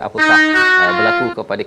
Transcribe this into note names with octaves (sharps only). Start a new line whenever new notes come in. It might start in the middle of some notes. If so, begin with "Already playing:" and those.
D#4
F#4
F4